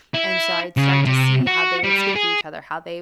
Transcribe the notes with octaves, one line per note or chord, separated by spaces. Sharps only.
E4
C#3
C3
F#4
G3
G#4